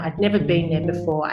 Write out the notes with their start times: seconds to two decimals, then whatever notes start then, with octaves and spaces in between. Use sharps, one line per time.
0.18 G#2 G#3
0.40 D3
0.48 G#2
0.62 E3
0.76 G#2
0.83 F3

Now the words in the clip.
I'd never been there before.